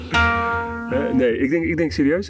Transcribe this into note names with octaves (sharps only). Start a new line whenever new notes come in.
A#3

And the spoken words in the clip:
Eh, nee, ik denk, ik denk serieus.